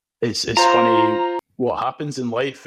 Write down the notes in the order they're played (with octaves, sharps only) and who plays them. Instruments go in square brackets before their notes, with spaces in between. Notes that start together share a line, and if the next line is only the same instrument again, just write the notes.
[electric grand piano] F4 C5 [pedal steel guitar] A#5